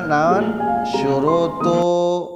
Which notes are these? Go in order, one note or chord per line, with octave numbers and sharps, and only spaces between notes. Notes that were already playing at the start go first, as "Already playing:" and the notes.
Already playing: A#2 F6
A#2 F3 G#3
G#5
F5
G#5
C3 G#3 A#5
C6
D#3 A#3 D#6